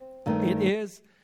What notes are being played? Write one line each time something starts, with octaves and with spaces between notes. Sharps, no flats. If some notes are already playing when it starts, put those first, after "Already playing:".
Already playing: C4
G2 D#3 A3 C4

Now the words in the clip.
It is